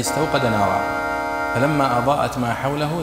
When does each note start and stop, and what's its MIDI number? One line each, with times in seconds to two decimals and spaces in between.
0.05 2.04 61
0.05 2.04 63
0.05 2.04 70
0.05 2.04 77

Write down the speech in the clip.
استوقد نارا. فلما أضاءت ما حوله